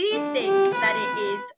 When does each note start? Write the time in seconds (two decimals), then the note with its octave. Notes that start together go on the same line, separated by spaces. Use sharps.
0.12 D4
0.44 G4
0.75 B4